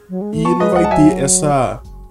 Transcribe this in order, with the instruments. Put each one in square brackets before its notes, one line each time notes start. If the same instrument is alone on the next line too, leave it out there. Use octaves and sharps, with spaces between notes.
[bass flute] F#3
G#3
A3
[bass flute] B3 [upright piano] A5 C#6
[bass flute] G#3 [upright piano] B4 D#5
[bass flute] G#3 [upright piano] D#5 F#5
[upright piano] A5
[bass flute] F#3 [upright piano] E5 G#5